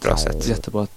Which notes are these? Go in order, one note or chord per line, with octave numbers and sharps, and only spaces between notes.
D#1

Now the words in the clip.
bra sätt. Jättebra,